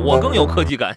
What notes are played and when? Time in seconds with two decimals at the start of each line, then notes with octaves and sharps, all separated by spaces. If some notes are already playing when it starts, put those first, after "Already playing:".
Already playing: E2
0.11 C3
0.37 D3